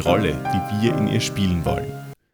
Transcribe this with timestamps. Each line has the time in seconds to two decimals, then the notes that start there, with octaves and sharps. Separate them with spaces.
0.05 C3 D#3 G3 F5
0.45 G5
0.86 C3 D#3 G3
1.66 C#3 G#3 F5